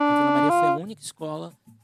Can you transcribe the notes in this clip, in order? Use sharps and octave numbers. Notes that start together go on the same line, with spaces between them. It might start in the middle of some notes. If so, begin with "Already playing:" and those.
Already playing: D4
F4